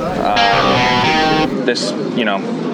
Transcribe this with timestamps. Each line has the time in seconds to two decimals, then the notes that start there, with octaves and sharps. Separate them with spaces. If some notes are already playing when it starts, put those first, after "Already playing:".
0.37 A#3
0.53 C2
0.75 B2
1.04 D#3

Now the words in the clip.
Um, this, you know,